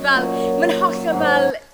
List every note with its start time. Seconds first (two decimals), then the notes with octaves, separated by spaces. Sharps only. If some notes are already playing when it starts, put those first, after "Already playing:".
Already playing: F#2 C#5 D#5
0.14 A#2 F#3
0.63 E5
1.11 G#2 F#3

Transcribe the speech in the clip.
Fel, mae'n hollol fel